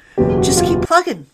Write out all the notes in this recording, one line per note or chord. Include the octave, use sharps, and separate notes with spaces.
F#1 E2 B2 F#3 B3 G4
F#4
F4
F4